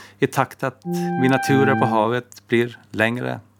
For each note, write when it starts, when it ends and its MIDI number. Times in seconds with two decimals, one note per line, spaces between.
0.86 1.27 53
0.86 2.19 79
1.48 2.04 45